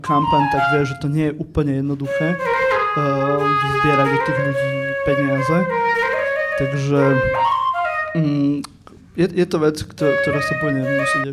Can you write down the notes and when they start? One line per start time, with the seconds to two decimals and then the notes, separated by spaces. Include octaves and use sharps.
0.07 C6
0.24 A#5
0.40 G#5
0.56 F5
2.06 C#5
2.38 C5
2.46 A#4
2.54 C5
2.71 G#4
3.38 G#4
3.71 G#4
4.04 A#4
4.21 C5
4.37 C#5
4.53 C#5
5.37 C5
5.70 A#4
5.94 A#4
6.03 C5
6.13 D#5
6.19 C#5
6.36 D#5
6.52 C#5
6.96 A#4
7.02 C5
7.35 A#5
7.45 C#6
7.52 C6
7.74 F5
7.85 D#5
10.00 C#5
10.33 D#5
10.83 C#5
10.99 D#5